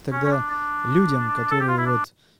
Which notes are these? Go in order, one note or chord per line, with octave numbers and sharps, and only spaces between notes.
C#4
C#4
D4
D4
A4
G4
F4
E4
D4